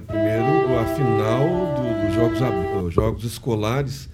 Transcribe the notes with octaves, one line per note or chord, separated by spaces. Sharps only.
E4
G4
E4
G4
E4
D4
E4
G4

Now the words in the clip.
Primeiro, a final dos do Jogos, Jogos Escolares.